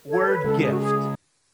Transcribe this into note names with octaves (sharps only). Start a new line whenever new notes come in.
A4 C#5
B4
C#3 G#3 C#4 A4
G#4
F#4
G#4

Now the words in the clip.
word gift,